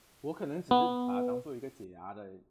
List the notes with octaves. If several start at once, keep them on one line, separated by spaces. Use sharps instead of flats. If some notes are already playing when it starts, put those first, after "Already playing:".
B3